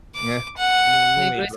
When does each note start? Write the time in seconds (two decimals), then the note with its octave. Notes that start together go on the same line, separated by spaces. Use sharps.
0.16 D6
0.58 F#5